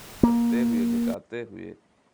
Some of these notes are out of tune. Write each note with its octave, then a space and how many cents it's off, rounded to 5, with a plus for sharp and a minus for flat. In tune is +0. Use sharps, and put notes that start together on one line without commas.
A#3 +15